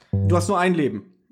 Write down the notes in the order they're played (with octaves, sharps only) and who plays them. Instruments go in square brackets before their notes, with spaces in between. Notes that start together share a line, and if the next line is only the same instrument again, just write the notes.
[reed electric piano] G2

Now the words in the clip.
du hast nur ein Leben.